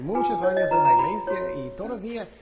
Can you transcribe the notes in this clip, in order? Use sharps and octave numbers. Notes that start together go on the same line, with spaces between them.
F4 G#4 B4 G#5
C#5
D#5
F4 B4 A#5
A#5
B5
F#4 C#5
C#4